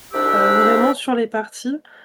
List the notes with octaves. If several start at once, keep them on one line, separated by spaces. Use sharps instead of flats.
C2 G#2 C3 D4 G4 E6